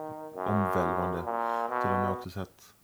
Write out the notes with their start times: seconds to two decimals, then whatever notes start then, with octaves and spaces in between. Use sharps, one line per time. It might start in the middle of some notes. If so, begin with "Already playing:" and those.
Already playing: D#3
0.36 F#2
1.25 A#2
1.69 B2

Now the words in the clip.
omvälvande. Så de har jag också sett